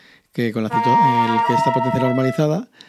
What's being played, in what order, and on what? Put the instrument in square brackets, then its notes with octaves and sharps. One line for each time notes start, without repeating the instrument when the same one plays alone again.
[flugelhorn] A#3 [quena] A#5
[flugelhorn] E5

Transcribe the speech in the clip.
que con la, el, que esta potencia normalizada,